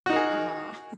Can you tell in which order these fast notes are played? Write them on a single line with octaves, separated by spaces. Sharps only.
F#4 D#4 A#4 G#4